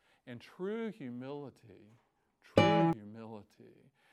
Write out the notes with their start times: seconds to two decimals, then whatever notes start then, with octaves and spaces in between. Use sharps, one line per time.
2.58 E3 D5 G#5